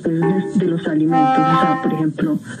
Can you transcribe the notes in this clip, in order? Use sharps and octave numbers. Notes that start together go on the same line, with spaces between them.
D4 E4 G4
C4
E4 G5 C6